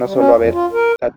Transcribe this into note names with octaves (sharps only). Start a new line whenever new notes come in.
G3
C#4
F2
F4
A#4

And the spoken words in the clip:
no solo a ver a